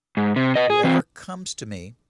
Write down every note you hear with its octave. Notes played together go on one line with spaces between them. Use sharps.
G#2
C3
B4 D#5
G#4
E3 C4